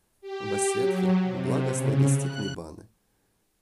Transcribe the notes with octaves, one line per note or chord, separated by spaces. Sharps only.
G4
F#3
C3
C#3
F#6